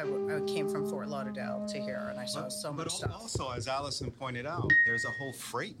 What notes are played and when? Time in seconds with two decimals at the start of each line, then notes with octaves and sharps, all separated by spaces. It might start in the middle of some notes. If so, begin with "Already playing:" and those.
0.03 G#3 G4
1.45 D#5
4.70 A#6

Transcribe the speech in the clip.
w- I came from Fort Lauderdale to here, and I saw But, so but much al- stuff. also, as Allison pointed out, there's a whole freight